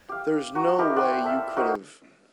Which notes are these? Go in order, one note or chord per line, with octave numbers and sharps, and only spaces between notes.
G4 F5
F#4 A#5 C#6
D#4 E4 G4 A#4
C5 D5 F#5 G5
A4 E5 F5
D#4 F#4 A#4 C5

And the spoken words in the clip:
There's no way you could have